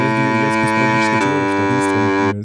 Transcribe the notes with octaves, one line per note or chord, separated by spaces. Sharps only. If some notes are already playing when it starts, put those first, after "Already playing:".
Already playing: A2
G2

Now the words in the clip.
есть, есть конспирологическая теория, что 11 ме-